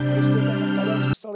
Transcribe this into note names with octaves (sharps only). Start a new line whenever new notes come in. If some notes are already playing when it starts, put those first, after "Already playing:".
Already playing: C3 G3 D4 G6
F6
E6